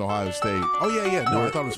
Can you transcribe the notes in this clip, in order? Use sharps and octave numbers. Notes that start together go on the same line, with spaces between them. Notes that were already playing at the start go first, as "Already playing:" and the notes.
A4
D4
A4 E6
F#4 D6
D4
E6
D4
F#4 F#6
F#4
E6
A4
F#4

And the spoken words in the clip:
Ohio State. Oh yeah, yeah. No, I thought it was